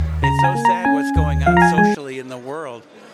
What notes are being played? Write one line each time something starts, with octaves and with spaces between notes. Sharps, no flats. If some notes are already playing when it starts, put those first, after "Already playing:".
Already playing: D#2
C#3 A#5
A#5
G#5
A#3
A#5
C#4 G#5
D#2
F3 F5
A#5
G#5
G#3 G#5